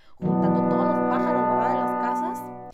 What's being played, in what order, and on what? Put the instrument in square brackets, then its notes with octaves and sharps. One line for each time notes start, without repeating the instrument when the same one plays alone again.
[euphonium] B2 [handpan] E3 F#3 [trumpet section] B3 D4